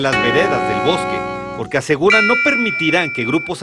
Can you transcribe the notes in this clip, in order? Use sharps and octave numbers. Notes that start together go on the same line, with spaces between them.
B1 G#2 C#4 F#4
F6 B6 D7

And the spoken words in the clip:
las veredas del bosque, porque aseguran no permitirán que grupos